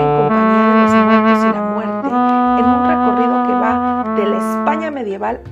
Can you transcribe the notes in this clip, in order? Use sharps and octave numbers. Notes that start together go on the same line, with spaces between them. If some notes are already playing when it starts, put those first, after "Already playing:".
Already playing: D3
A3
G#3
G#3
C#4
B3
A3